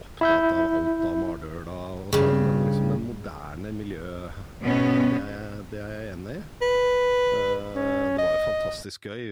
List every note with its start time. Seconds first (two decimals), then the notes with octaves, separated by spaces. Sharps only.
0.21 E4 E5 G6
2.13 G2 C#3
4.61 B2 B3 C#4
6.62 B4
7.75 C#4
8.18 D#5